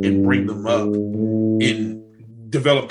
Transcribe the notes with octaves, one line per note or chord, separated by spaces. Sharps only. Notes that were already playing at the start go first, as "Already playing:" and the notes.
Already playing: G2
G#2
A2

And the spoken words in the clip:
and bring them up and develop